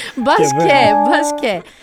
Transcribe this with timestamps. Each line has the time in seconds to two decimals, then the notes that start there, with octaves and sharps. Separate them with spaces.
0.22 G#5
0.72 D4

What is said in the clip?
Μπας δεν- και, μπας και.